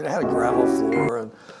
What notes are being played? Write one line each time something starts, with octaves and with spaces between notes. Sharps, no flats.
C#2 F#4 A4 D#5
C#4 E4 F#4 G4
D2 C7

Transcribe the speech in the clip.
It had a gravel floor, and,